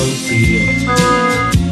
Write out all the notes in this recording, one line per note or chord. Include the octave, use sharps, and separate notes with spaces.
C7
B3 D#6 F#6 G#6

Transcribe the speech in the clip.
anch'io.